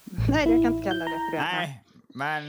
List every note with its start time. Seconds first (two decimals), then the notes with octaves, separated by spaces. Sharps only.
0.18 A1
0.46 E4
0.91 G6
1.07 A#5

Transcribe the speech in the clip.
Nej, jag kan inte kalla det för det. Nej, men...